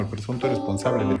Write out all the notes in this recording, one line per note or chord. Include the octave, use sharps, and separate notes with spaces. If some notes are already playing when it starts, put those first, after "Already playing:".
C#4 D4 G4
D4
A4 B4 C5 D5 E5 D6
G3 C4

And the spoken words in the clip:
el presunto responsable del